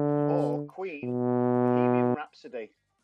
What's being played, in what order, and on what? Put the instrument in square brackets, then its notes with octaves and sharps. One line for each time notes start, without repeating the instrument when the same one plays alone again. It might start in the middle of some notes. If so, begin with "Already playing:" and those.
Already playing: [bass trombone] D3
B2